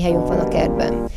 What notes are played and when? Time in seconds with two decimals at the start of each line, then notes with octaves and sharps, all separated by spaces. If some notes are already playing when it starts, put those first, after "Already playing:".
0.09 B2 D3
0.31 G3 A#3
0.53 A#2 D3
0.76 G3 A#3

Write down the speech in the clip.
helyünk van a kertben.